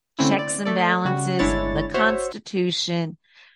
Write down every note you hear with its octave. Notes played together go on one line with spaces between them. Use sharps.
D3 A3 C4 C#4 E4
D5
A3 A4 D5
C#3 G3 F#4
G1 G#3 D4 E4 C#5 A6
F#4 C5 C#5 E5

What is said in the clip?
checks and balances, the Constitution,